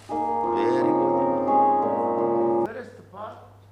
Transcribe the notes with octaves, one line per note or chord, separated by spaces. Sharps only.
A#3 D#4 G#4
F3 C4 F4
C#3 F3 C4 D#4
C4 F4 A#4
G#3 C#4 G#4 C#5
A#2 G#3 C4
C#3 F3 A#3